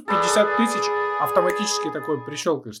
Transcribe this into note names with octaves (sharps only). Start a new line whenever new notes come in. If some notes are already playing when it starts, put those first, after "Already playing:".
G#4 A4 B4 D5